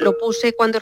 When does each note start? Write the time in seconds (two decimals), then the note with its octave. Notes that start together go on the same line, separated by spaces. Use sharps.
0.02 A#4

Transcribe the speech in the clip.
lo puse cuando